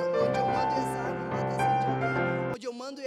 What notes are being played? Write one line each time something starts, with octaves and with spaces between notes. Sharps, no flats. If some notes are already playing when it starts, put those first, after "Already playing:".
Already playing: F3 C5
D5
C2
G5
C2
A5
C3
F3
C2
C2 G5
C3
F5
F3